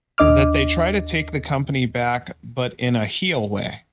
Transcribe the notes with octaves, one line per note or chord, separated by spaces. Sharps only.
D#2 D4 D#5 D6 F6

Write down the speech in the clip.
that they try to take the company back but in a heel way.